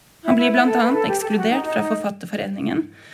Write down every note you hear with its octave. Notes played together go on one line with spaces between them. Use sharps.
E4
E4
E4
A4
B4
A4
G4
A4
G4
F#4
D#4
D#4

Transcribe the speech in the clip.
Han blir bl.a. ekskludert fra Forfatterforeningen